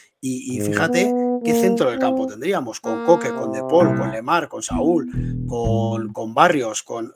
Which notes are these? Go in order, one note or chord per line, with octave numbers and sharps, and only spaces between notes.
G#2
B3
A#3
C4
A#3
C3
C2 A#2
B3 E4
E1 E3
A2 G#3